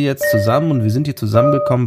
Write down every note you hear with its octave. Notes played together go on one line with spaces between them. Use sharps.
D5 A#6
D5 D#6